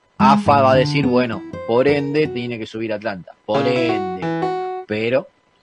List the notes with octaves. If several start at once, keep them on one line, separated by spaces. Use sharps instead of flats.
G#3
A2
D3
B3
E4
C5
A#4
F#4
C#3
E4
F#4
E3
F#4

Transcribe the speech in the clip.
AFA va a decir, bueno, por ende tiene que subir Atlanta. Por ende. Pero,